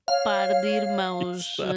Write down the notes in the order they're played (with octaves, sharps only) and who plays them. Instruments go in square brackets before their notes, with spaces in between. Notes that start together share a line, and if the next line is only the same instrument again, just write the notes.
[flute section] C#5 [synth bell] F5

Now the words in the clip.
par de irmãos Exato.